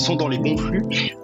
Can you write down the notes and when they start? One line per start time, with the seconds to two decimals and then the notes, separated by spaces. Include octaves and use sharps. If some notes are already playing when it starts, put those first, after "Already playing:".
Already playing: C3
0.38 E3 A3
0.85 C3